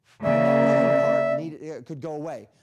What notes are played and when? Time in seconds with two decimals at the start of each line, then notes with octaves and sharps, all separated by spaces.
0.24 C#3 A#3 D5 E5